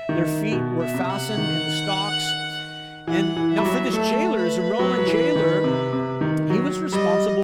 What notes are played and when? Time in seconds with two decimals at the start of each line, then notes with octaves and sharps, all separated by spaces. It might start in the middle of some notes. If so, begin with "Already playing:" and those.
Already playing: E5
0.09 D#3
0.52 B2
0.81 E5
0.94 C3
1.09 F#5
1.37 D#3
3.07 E3 F#5
3.36 E3
3.51 E5
3.58 G3
3.65 F#3
3.93 A3 A4
4.36 B4
4.79 F#3
4.98 F#3
5.07 E3
5.36 D#3
5.64 C3
5.93 C3
6.21 D#3
6.50 F#3
6.92 G3 D#5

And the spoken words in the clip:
their feet were fastened in the stocks and now, for this jailer, as a Roman jailer, he was responsible